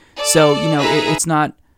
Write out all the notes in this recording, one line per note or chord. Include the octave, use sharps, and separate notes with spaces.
A4 D5
D#4 G#4 B4 E5 A#5